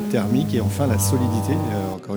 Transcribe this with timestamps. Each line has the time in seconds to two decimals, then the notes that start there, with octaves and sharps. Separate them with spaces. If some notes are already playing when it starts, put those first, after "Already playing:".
Already playing: G#3
0.24 G#2
0.56 G2
0.87 G2
1.19 D#3
1.51 D#3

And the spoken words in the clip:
de thermique, et enfin la solidité. encore